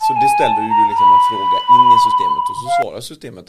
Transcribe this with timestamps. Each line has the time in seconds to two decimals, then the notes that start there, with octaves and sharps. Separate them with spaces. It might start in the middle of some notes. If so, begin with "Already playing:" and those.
0.01 A5
0.12 A5
0.16 G#5
0.41 A5
0.69 A#5
0.90 A#5
0.97 B5
2.67 F5